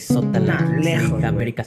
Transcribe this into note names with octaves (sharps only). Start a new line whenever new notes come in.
C#3 B3
G#3
C#3 F#3
E3
C#3 E3
C#3
D#2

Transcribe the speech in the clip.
sota la Nah, Kings lejos. Américas.